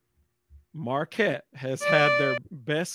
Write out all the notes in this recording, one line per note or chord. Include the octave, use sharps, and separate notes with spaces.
D5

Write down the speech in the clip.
Marquette has had their best